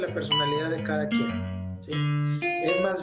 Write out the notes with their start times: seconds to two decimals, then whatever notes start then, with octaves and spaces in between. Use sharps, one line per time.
0.08 G#2
0.32 B5
0.55 C2
0.78 G#2
1.12 A#3
1.29 F#2
1.93 D3
2.42 F4
2.68 C#5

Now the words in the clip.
la personalidad de cada quien, ¿sí? Es más